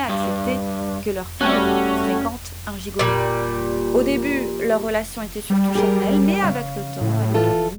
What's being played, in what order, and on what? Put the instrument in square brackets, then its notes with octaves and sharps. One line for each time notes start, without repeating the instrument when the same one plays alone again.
[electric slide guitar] G2
[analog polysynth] G3 A3 F#4 [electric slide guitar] C#4
[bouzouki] A#2 G3
[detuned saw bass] G3
[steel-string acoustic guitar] G4 G#4 A#4
C#3 F5
[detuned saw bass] A2
[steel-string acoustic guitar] E3 F4 A4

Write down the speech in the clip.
accepté que leur fille fréquente un gigolo. Au début, leur relation était surtout charnelle, mais avec le temps, elle est devenue